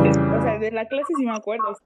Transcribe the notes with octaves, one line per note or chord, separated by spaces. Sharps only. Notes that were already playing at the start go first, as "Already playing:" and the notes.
Already playing: F2 C#3 E3 G3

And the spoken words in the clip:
o sea, de la clase sí me acuerdo.